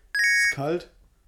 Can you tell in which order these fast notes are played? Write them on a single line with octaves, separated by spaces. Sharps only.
G#6 A#6 C#7